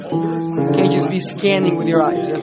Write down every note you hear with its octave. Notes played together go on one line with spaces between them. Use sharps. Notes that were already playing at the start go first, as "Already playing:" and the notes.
E3
C#3
D3
C#3
D3
E3
A3
E4
F4
G4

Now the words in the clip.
You can't just be scanning with your eyes. You have